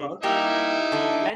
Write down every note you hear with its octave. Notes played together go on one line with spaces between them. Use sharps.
G3 A#3 D#4 E4 G4 E5
D3 A4